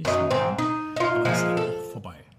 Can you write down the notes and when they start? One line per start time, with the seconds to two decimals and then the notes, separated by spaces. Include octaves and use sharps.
0.05 F#2 D#4
0.31 G#2 C4
0.58 D#4
0.96 D#4 F4
1.25 F3 G#3 A#3
1.57 A4